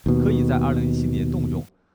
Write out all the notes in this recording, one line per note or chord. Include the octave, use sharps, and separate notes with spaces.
D#2 B2